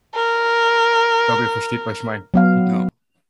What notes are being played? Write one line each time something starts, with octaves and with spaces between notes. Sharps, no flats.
A#4
F#3 B3 F5